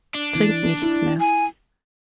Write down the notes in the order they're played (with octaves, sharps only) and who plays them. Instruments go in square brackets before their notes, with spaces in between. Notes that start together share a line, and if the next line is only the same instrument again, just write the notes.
[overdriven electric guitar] D4
[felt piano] E3
E4
[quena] G#5